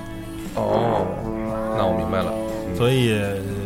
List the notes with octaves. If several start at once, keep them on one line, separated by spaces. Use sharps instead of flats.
G#1
A2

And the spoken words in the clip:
哦，那我明白了。嗯所以呃